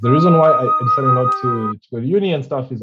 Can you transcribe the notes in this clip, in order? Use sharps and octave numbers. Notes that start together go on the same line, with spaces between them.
D#4 D#6
D#4
D#4
D#4
B4
G4
G4
B4